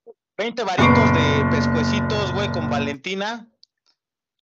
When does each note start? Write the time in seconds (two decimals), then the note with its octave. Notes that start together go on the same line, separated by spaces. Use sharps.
0.78 F#1 A#2 B3 C#6 C7 D7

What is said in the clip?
20 varitos de pescuecitos, güey, con Valentina.